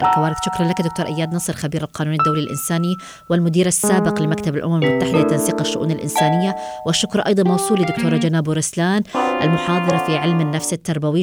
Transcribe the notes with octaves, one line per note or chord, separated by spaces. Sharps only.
F#5 A5 A#5 E6
E6
G#3
C3 G4 B4 B6
A3 D4 E4 A#4
D#5 F#5 A5
G4
A#4 F5
A#3
F#3 B3 C4 D4 F4 B4 C5 D6
D3 C#4 C5 C#5